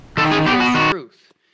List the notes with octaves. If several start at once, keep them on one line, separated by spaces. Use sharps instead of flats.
D#3 A4
G#4
B3 G4
F#4
D#3 F#4